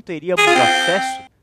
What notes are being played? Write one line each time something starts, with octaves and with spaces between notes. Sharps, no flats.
G#4
F4
C4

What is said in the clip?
teríamos acesso